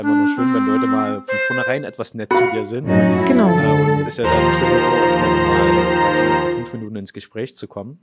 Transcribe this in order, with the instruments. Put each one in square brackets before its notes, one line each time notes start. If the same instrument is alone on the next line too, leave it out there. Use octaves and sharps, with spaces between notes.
[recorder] D4
C4
C5
[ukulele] F#4 [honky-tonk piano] F5 B5
[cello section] F#2 A2 F3 C#4 D#4 F#4
E4
F#2 D3 A4
[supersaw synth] D#2 F3 C5 A#5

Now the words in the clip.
einfach nur schön, wenn Leute mal von vornherein etwas nett zu dir sind, ja. Genau. Äh, und ist ja dann ein schöner Door-Opener, um mal, weiß ich nicht, für fünf Minuten ins Gespräch zu kommen.